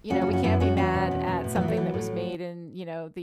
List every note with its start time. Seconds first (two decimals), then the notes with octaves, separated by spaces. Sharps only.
0.10 C#3 C#4 F#4
0.21 C#4 F#4
0.27 F#2
0.33 C#4 F#4
0.44 F#2 B3 E4
0.60 F#2 C#4 F#4
0.77 E2 C#4 F#4
0.94 B2
1.11 E2
1.28 B2
1.44 A2
1.55 F#3 B3
1.61 E3
1.68 A3
1.77 E3 F#3
1.94 A2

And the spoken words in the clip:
You know, we can't be mad at something that was made in you know the